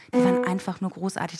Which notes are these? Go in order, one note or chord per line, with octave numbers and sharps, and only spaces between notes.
B3